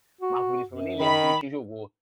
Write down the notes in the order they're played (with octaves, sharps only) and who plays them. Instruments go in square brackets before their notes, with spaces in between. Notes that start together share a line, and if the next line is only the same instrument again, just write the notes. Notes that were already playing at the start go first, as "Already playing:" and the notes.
[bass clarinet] F#4
F#2
[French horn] D#3 [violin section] B5